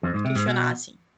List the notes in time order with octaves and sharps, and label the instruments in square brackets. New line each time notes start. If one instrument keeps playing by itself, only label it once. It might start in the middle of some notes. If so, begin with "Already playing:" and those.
[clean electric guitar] F2
G#2
C3
G#2
B2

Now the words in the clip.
questionar assim,